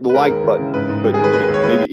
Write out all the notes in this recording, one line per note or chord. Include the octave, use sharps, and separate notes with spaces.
B4
G#3 A#4
D#2
E3
C#3
G#2 B4
G#2
G3
G#4
D#3 B4
G#3 B4
B4
D#2
C#5
E3 B4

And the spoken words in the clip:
the like button, but you know maybe